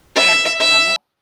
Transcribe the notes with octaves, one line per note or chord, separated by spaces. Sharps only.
E5
E5